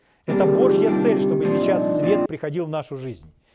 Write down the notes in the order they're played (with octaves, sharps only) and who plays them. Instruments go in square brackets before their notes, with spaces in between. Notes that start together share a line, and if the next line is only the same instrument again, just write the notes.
[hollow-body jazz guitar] D2 C3 G3 A#3 D4 [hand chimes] G4
[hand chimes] G#4
G4
D#4
F4
D#4
[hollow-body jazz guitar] D2 C3 G3 A#3 D4 [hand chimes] F4
[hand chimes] G4
[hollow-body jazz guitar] C2 A#2 F3 C4 [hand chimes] D4 D5
[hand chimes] D#4 D#5
D4 D5
[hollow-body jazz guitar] A#2 F3 C4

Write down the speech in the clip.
Это Божья цель, чтобы сейчас свет приходил в нашу жизнь.